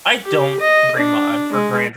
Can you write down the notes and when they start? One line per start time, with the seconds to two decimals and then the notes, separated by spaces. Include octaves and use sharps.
0.24 G4
0.60 D#5
0.98 D4
1.53 G#3